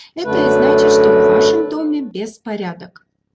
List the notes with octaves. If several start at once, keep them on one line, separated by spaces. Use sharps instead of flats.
F#2 D3 A3 B4